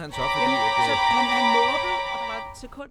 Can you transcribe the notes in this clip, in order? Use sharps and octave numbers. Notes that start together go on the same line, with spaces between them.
C#5 G5 A#5 B5 D6